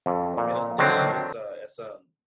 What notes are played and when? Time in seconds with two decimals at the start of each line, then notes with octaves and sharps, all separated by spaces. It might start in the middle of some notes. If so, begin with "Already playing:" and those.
0.06 F2
0.37 A#2
0.78 D3 D#3 F#3 C4